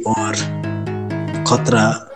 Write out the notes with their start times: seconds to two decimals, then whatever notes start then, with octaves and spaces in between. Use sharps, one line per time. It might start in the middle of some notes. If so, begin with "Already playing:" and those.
0.16 G#2 E4
0.40 D#3 D#4
0.63 G#2 E4
0.86 G#2 F#4
1.10 D#3 E4
1.28 D#4
1.33 D#3 E4
1.57 D#3 F#4